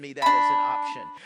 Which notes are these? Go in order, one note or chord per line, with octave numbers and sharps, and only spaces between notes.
D4 B5